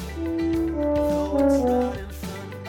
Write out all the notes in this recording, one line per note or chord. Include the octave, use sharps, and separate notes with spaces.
E4
D4
C#4
B3